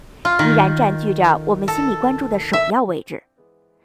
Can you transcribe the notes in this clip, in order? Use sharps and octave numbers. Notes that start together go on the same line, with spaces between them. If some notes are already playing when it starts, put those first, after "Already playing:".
F4
D#3
A4
E5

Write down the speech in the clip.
依然占据着我们心里关注的首要位置。